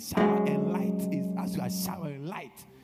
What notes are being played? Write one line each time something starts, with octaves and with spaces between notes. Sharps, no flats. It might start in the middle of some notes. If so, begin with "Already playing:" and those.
F#2 G#3